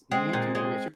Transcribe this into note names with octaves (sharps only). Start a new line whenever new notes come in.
G#3 C4
A#2
G#3